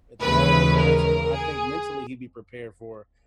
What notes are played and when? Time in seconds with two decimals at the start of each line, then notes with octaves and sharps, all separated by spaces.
0.21 D#2 C#3 E3 G#3 B4
0.77 A#4
1.32 G#4